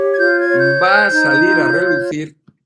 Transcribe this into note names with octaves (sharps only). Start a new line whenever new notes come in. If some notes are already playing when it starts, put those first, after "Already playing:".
Already playing: G4 C#5
G#6
F4 G6
G#6
C#5
G6
C5
D#4
F4
C#5